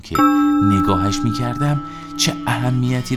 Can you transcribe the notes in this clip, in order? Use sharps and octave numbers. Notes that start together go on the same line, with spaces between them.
D4 E6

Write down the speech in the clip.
که نگاهش می کردم چه اهمیتی